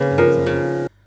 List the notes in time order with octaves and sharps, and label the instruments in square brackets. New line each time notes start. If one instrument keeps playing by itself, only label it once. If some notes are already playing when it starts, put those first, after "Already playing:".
Already playing: [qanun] C#3 A#3 [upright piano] B4
[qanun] F3 [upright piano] A#4
[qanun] C#3